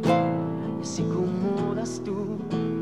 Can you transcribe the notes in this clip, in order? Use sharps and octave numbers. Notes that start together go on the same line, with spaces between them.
C2 E3 C5 F5